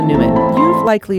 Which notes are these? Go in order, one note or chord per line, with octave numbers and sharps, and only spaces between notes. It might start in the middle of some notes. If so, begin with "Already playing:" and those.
Already playing: E3 A3 C4 A5
E3 A3 C4 A#5
B5
C6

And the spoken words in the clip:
Neuman. You've likely